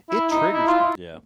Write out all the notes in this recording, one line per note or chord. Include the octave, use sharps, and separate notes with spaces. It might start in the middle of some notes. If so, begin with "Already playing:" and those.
E4
D#4
E4
F4